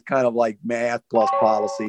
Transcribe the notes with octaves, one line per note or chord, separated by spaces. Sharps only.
G5
C6
C#6
C#5
A5